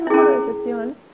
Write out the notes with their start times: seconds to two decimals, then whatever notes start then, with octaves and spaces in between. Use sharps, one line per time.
0.07 E4
0.10 G#4
0.14 C#4